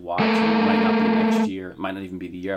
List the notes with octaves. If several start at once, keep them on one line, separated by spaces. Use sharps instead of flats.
A3 A#3